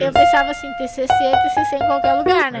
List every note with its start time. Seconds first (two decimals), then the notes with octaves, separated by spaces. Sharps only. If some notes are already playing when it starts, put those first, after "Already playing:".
0.16 F5
1.10 F#5
1.33 F#5
1.57 G#5
1.81 F5
2.04 F5
2.26 F#4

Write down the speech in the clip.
eu pensava assim, TCC, TCC em qualquer lugar, né?